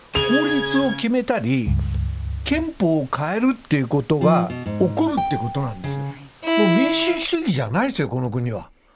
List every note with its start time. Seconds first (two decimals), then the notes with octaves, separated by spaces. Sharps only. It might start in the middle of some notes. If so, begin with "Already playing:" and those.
0.15 C#3 G#4 G#6 F7
1.67 C#2 G2
4.21 F3
4.50 B2
4.66 G#2
5.17 G5
5.84 C#3
6.45 E4